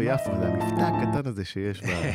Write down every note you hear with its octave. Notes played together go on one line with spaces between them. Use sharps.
E5
D#5
A2 D5
F3 D#5
A2 A5
F3 G#5
A2 A5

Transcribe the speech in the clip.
יפו זה המבטא הקטן הזה שיש ב...